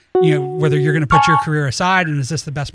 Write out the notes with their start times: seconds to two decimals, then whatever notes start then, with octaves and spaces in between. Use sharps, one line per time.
0.15 F#4
1.11 G#5 A5 C#6 F6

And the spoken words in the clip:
You know whether you're going to put your career aside, and is this the best